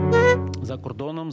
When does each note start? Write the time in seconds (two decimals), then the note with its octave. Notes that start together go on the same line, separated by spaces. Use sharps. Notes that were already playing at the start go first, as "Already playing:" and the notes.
Already playing: F#2 D3 F#3
0.11 A#4
0.22 B4